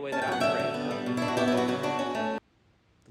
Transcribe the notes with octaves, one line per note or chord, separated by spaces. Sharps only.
C#4 A5
G5
F#3 F#5
D3 E5 G5
D3
B3
G3
B2
E4
D4
F#4
B3 E4 G4
E4
F#3
F#4
C#3 F#4
D4 F#4
C#4
A3